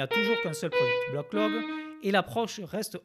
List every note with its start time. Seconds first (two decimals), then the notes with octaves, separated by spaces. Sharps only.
0.11 A#4
0.73 B4
1.35 D#4